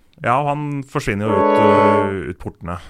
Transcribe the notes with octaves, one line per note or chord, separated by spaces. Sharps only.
G#3 D4 G#4 A4 B4 C#5